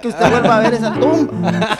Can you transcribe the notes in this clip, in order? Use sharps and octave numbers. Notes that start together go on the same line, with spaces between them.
G2 E3 B3 C5 G5 B5
D3 G3 A#3 B3
D2 A3
B1 A#2 D4 F#4 A4 C#5
A2 F3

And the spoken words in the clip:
que usted vuelva a ver esa tumba.